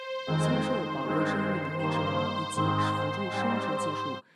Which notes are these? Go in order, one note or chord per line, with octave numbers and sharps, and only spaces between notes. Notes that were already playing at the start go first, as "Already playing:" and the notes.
Already playing: C5
F2 D#3 G#3 C4
G2 D#3 G#3 C4
G2 D#3 A#3 C5
G#2 D#3 G#3 C4 C5
G#2 G3 C4 C5